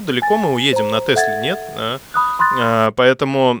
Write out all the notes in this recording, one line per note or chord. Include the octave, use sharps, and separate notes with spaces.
G#5 A6
C5 A#5
A4 E5 F#5 G#6 A6
B5 D#6 F#6
B5 C6 D#6 F#6 A6